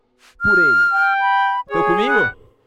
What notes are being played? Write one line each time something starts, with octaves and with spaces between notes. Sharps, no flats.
F6
G5
B5
G#4 C#5
G3 F#5